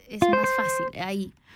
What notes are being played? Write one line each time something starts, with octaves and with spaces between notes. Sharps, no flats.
F4
C5
C5